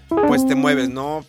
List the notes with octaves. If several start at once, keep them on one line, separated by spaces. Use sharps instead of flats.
E4
G#4
D4
B3
C4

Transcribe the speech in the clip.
pues te mueves, ¿no?